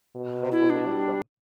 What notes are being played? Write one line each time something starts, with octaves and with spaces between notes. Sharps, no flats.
B2
E4
D4
G3